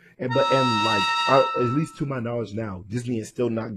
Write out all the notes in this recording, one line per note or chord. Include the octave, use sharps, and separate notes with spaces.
A#5 E6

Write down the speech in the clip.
And but and like I, at least to my knowledge now, Disney is still not